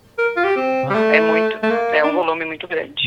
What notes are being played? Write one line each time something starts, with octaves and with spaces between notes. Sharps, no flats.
A#4
F4
G4
C4
G3
A3
A3
A#3
D4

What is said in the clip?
É muito, é um volume muito grande.